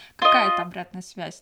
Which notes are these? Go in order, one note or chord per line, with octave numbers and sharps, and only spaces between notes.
F4 D#5